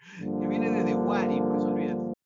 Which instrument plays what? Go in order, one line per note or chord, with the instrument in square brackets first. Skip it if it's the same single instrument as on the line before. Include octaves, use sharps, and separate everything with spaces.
[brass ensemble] G2 D3 F3 A#3